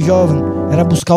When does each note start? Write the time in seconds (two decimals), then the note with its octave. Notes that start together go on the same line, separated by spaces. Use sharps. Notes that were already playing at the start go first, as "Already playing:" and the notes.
Already playing: F#2 E3 G3 B3 C#4 D4 E4
0.54 F#2 E3 G3 B3 D4